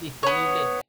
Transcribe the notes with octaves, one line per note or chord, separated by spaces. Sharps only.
B3 C#5